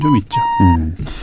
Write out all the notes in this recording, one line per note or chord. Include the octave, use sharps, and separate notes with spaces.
B5
A#5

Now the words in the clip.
좀 있죠. 음.